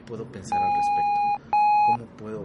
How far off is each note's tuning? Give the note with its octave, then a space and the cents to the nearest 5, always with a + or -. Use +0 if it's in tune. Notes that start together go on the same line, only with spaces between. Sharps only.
G#5 -20
G#5 +10